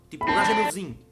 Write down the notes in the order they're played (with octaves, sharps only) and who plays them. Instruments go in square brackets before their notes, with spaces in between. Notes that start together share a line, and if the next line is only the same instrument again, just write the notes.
[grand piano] B5
[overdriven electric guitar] C4 [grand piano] A5
[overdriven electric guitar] C4
D4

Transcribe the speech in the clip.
Tipo, o gajo é meu vizinho.